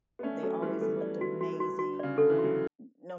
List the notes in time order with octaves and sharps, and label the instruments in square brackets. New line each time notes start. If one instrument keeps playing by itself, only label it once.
[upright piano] B3
[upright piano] A3 C#4 [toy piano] D5
[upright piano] F#3 A3 [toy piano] A4
[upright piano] E3 G3 [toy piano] F#4
[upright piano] G3 B3 [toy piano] A4
[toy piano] D5
F#4
F#4
F#4
F#4
[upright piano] C#3 [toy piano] D5
[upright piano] D3 [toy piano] A4
[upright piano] E3
[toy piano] F#4
[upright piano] F#3